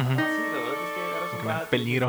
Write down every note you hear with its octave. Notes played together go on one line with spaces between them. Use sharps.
D#4 A4 D5 C#6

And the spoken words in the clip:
Ah, sí, la verdad es que agarras un bat y es peligro.